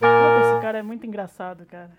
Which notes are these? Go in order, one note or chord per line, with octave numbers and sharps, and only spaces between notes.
A#2 A#4 G#5 D6 A6